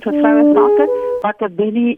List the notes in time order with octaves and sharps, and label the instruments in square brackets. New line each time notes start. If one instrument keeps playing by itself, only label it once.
[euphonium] D4
G#4
B4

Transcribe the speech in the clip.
vir vroue sake? Batabili